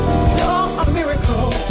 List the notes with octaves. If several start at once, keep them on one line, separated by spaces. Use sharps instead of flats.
D#3 A#3 D#4 A#4 F5
D4